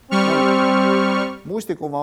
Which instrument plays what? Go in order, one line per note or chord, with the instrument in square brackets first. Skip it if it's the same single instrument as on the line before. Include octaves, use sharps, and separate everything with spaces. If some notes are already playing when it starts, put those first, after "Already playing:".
[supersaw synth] G3 C#6 F6 [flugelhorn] C4